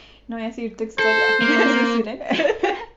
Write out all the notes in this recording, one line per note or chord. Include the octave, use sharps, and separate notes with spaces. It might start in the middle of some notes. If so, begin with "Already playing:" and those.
A4 C5
A#3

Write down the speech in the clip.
No voy a decir textual, me pueden censurar.